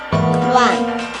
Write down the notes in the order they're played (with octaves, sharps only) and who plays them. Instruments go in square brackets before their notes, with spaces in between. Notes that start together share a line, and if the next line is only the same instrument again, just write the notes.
[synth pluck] G#2 E3 C#6 [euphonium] A#3 [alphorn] B3